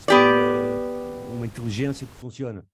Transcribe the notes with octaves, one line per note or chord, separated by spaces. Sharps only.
B3 G4 D5